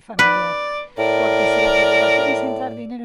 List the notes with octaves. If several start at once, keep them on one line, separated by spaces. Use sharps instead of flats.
B4 D5
A2 A#4 D5